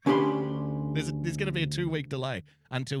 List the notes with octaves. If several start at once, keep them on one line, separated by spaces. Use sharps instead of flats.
D2 C#4 D4 G4 B5 C6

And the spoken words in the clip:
there's a, there's going to be a two week delay until